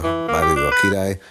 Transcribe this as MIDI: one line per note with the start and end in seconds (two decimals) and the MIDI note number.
0.03 0.28 52
0.28 0.38 58
0.42 0.52 67
0.56 0.68 62
0.71 0.89 71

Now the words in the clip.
bár ő a király,